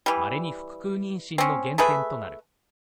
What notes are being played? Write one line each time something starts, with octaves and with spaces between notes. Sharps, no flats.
E3 G3
C4 C#4
A3 G#4 B4 E5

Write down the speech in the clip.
稀に腹空妊娠の原点となる。